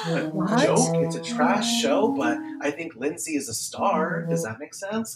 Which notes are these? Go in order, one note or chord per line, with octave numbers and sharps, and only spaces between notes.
E3
D#3
D#3
E3
E3
A#3
B3
A#3
C#4
C#4
D#4
A#3
F#3
E3
E3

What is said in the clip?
What? joke. It's a trash show, but I think Lindsay is a star. Does that make sense?